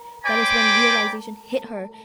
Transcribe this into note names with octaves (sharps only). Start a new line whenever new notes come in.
C5 D5 G5 G#5 B5 D6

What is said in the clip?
That is when realization hit her